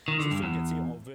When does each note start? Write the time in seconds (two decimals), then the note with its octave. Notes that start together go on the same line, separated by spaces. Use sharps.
0.08 D#3
0.19 D3
0.31 G2
0.43 E2